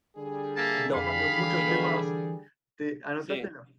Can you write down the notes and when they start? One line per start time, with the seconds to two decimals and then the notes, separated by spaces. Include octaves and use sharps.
0.17 D3 G3 G#4
0.57 A#3 E5 A5
0.95 F2 F5 B5
1.37 E3